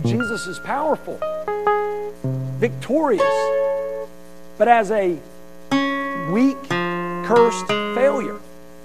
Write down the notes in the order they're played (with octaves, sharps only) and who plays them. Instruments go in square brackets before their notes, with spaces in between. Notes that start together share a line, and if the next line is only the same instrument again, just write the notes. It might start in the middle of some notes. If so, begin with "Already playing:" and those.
[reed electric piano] A#2
F6
D#5
G#4
G#4
C3
[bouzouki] A4 C#5
[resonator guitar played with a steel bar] C#4
F3
F#3
G#3